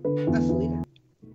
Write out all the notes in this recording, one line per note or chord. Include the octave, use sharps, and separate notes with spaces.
D3 B4
E2
E2